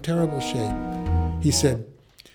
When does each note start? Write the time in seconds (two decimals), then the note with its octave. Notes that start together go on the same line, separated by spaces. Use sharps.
0.15 B3 D#4 A#4
0.70 F3
1.06 E2
1.49 E3 F#3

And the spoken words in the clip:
terrible shape. He said,